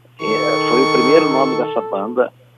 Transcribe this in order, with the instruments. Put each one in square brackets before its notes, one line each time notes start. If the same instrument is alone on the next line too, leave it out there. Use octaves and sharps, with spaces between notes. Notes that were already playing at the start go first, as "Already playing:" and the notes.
[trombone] D#3 [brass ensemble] A4 [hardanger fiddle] C#6